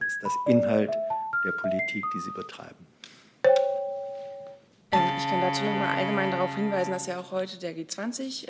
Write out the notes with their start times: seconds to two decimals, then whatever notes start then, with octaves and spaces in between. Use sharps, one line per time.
0.01 G#6
0.25 B5
0.46 D5
0.89 E5
1.10 A5
1.33 F6
1.64 E5
1.79 C7
2.03 D#6
3.45 C5 C#5 G5
4.93 C#3 A5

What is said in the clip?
Ist das Inhalt der Politik, die Sie betreiben? Ähm, ich kann dazu noch mal allgemein darauf hinweisen, dass ja auch heute der G20